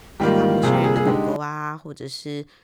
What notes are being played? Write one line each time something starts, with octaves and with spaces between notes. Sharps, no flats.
G#2 D#3 G3 A#3 F4 G4
C3 G3 A#3 F4 G#4
G4
G#4
G#4
D3 G#3 D#4 G4